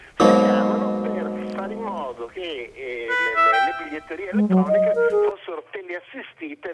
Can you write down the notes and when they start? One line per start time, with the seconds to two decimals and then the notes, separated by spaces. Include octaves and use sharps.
0.20 G#2 B2 F#3 A#3
3.10 B4
3.36 E5
3.53 G5
4.33 G#3
4.49 F#3
4.68 D#5
4.95 A#4
5.11 G#4